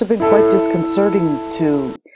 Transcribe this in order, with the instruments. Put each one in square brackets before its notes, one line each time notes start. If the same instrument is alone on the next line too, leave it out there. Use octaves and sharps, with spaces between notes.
[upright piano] E4 A4